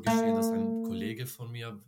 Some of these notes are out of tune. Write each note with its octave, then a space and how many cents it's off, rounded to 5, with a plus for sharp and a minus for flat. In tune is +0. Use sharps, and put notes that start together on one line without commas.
A#3 -45